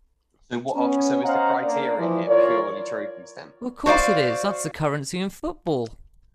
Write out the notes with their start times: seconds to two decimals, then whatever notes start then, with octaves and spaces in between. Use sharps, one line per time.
0.75 B3 C#4
1.24 C5 C#5 D#5 F5 F#5 A#5
1.63 A#3 D4 A#4 D5
1.98 E3 F3
2.27 F4 A#4 C#5 D5
3.86 F#4 C5 D5 F5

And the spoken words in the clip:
So what? Are, So is the criteria here purely trophies then? Well, of course it is. That's the currency in football.